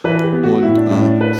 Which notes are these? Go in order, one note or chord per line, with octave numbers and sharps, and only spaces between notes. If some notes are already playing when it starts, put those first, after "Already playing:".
E3 B4
G4
B3
F#4
A2 E4
D4
A2 C#4
D4
B4